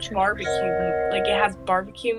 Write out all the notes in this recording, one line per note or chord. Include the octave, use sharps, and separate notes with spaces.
A#4 C#5 D#5 F#5